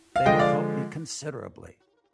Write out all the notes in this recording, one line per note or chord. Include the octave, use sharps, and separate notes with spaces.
F5
D3 F3 G#3 D#5 G5
D5 F5